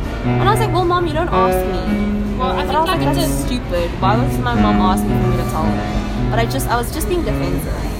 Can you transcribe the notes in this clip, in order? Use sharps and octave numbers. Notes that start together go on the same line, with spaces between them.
B2
F#3
G#3
F#3
C#3
B2
G#2
B2
G#2
B2
C#3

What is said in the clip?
And I was like, Well mom, you don't ask me. Well, I But think I was like, like, that's a, stupid. Why was my mom ask me for me to tell her? But I just I was just being defensive.